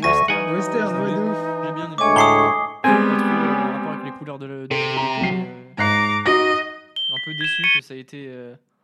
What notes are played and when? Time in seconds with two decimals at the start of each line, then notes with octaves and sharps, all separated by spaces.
0.03 D2 E5 G#5 C#6 A#6 D#7
0.28 E3 D#4 F#5 G#5
1.98 D2 G#3 A3 C#5 G#5 D6
2.16 A2 D#6 C7 G7
2.84 G3 G#3 B3 C4 C5 G#5
4.71 C3 A4
4.96 A#5
5.21 F#3 C7
5.78 G#2 A#5 D6 F#6 C7
6.26 D#4 F#4 D#5 A#6
6.96 G7
7.17 B6
7.41 G#6 E7
7.64 C#6 A6 C#7 D#7 G7